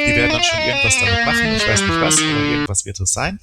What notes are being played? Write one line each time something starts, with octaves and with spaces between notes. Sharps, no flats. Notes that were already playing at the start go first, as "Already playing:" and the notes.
Already playing: D4
D#4
F4
E4
D#4
C#4
C4
B3
A#3
A3
G#3
G3
E3
D#3
D#3
D3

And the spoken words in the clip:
Die werden dann schon irgendwas damit machen. Ich weiß nicht was, aber irgendwas wird es sein.